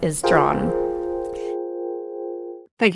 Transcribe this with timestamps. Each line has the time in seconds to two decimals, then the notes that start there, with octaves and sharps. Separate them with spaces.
0.23 F4 G#4 A#4 C5 G5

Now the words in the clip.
is drawn. Thank